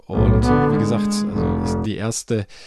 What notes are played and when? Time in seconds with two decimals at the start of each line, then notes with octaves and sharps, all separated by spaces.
0.14 B1 A2
0.45 D3 B3
0.73 G#3
1.31 F1 F2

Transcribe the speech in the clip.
Und wie gesagt, also die erste